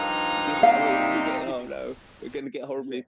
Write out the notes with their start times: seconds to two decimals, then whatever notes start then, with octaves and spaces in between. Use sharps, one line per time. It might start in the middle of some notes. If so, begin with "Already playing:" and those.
Already playing: G2 F3 A#3 D#4
0.62 C3 G3 A#3 D#4 F5